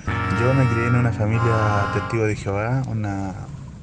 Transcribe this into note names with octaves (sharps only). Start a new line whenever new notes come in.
F#2 A#2 A#3 A#4 E6
G#3 A#3 C4